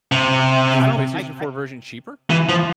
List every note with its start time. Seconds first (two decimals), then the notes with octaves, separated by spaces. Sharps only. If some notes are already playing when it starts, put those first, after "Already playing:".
0.12 C3
2.30 E3
2.49 F3